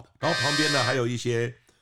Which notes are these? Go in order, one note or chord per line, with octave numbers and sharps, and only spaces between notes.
D#4 G4 C5 D5 D#5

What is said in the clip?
的，然后旁边呢还有一些